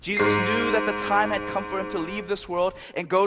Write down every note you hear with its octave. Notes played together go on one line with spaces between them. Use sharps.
G#2 C7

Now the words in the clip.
Jesus knew that the time had come for him to leave this world and go